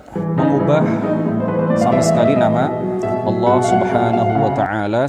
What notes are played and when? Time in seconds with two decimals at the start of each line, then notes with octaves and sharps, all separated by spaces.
0.15 E3
0.38 C#3 D#4
0.59 E3 E4
0.81 A2 E4
1.03 E3 D#4
1.26 A2 E4
1.40 C5
1.48 E3 B4
1.59 C5
1.70 A2 D5
1.81 F5
1.92 E3 E5
2.03 E5
2.14 A2 D#5
2.25 E5
2.36 E3 D#5
2.59 B2
2.81 F#3
3.03 B2 E5
3.25 F#3
3.46 B2 F#5
3.64 F5
3.69 F#3 F#5
3.80 F#5
3.91 B2 F5
4.13 F#3 F5
4.30 F#5
4.35 C#3 F5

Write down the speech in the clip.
mengubah sama sekali nama Allah Subhanahu wa taala.